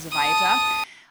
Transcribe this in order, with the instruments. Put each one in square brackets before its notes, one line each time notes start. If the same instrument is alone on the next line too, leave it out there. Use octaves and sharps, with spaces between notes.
[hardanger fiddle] A5 D#6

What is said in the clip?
so weiter